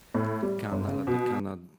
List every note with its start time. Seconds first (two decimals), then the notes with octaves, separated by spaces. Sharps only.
0.14 A2
0.43 G3
0.71 G1
0.88 C#3
1.07 B2